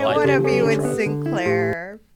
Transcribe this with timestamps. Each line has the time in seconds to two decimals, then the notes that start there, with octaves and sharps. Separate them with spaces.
0.16 A4
0.24 C#3 G4
0.44 C#4 A4
0.65 D3
0.85 B3
1.06 D3
1.26 E4
1.46 A2 G4